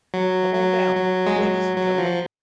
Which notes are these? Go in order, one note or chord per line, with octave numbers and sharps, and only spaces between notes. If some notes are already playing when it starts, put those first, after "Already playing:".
F#3
F#3
F#3
G#3
F#3
F#3
F3